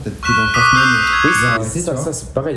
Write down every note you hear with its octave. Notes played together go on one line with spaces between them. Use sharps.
C#6 F6 F#6 B6 E7
D6 D#6 F6 F#6 B6 D#7
E6 F#6 G6 B6 C7 F7
G#6
C#7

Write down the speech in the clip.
Peut-être que dans trois semaines. Oui, c'est ça, ça, c'est pareil.